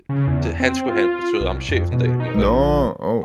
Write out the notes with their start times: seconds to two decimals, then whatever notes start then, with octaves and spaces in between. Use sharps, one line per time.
0.09 C#3
0.28 E2
0.60 C4
0.88 F4
1.41 C2
1.69 F2
1.92 B2
2.20 D#4
2.38 A#1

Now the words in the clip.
til, han skulle have en prostitueret, ham chefen der egentlig. og- Nå, oh.